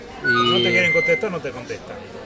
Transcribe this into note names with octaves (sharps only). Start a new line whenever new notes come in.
F#6
D#6
F#7
G7
C7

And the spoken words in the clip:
y, No te quieren contestar, no te contestan.